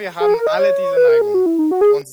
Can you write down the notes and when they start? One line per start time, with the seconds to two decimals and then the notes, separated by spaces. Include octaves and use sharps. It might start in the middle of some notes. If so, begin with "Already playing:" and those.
0.20 G#4
0.34 A#4
0.47 D#5
0.59 C#5
0.97 B4
1.08 A#4
1.21 G#4
1.34 F#4
1.46 E4
1.59 D#4
1.71 F#4
1.81 G#4